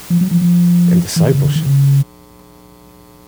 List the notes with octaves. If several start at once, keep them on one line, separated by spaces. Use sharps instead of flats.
F3
F#3
F3
F3
E3
D#3
C#3
D3
D#3
C#3